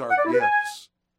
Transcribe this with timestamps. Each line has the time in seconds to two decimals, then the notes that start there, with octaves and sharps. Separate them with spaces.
0.11 F#5
0.18 D5
0.26 E4
0.33 B4
0.41 G#5